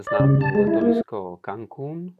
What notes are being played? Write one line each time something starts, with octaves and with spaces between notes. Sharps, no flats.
D5
C#3
A5
G#3
E4
A#3